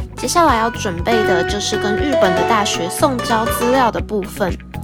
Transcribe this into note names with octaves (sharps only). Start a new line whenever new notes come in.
A4
B4
F#4
F#4
E4
F#4
A4
D5
B4
D5
A4